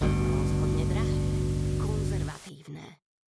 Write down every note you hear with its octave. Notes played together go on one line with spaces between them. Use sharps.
A1 D2 G2 B2